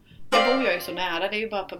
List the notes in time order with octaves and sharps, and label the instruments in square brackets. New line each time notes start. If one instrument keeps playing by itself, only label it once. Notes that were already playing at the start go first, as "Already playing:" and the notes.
[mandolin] C4 G4 D5 F5